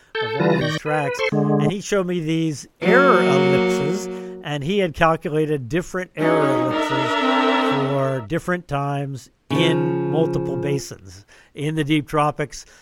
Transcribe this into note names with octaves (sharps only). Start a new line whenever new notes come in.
A4 A5 G6
E3 G3 F4 B4 A5 A#6
D#3 D5 C#6 G6 A#6
B4
A4 C5 C6 C#6
D3 G#3
F#3 A#3
F#3 C#4 D#4 G#4
D4 A#4 E5
C4
C#3 F3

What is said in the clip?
of all these tracks. And he showed me these error ellipses, and he had calculated different error ellipses for different times in multiple basins in the deep tropics.